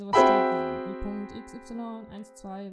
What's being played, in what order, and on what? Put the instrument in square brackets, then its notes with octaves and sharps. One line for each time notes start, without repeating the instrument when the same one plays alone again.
[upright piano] C4 F#4 G#4 E5 G5 B5